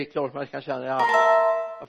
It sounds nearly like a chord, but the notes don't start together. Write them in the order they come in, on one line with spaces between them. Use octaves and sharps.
A#4 C6 A5 E5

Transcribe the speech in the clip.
är klart man kan känna ja jag